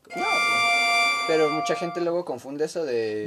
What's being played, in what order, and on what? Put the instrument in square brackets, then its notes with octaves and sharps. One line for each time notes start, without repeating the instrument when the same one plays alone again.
[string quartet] F5 D6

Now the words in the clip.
Como No, que- pero, mucha gente luego confunde eso de.